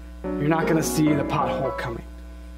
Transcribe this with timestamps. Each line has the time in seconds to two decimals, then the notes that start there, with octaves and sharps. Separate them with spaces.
0.24 F#3 D4
0.62 F3 G#3 A#3 G#4 A#4 D#5
0.81 B3 C#4 F#4
1.06 G1 F#2 G#3 E4 D5 C7
1.38 B1 G#2 C5 C#6
1.63 B4 C#5 B5 C#6 E6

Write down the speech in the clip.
You're not going to see the pothole coming.